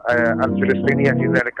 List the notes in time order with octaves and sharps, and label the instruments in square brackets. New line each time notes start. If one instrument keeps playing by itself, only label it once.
[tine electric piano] G#2 E3 A#3 E4 A#4
G2 G3 C4 F4
C3 E3 A#3 E4
F3 G#3 E4 G#4